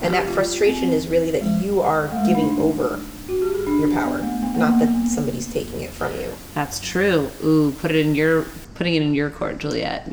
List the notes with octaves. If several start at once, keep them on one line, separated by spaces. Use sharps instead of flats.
G4
F4
C4
G#3
A3
G#3
A3
D4
D#4
F#4
G4
G#4
D4
B3
A3
B3
A#3
A#3
B3